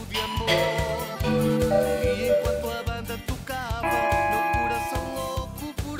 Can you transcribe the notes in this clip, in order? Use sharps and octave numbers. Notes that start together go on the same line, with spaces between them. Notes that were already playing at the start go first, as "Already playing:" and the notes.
B5
D#3 F4 C5 E5
D3 A3 D#4 B4
D5 D#5 G5
D5
E4 F4 D5 G#5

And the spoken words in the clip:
de amor. E enquanto a banda tocava, meu coração louco por